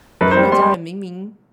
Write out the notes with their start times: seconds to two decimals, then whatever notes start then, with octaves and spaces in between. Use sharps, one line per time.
0.21 F#2 B4
0.31 C5
0.37 G3
0.52 G3 C6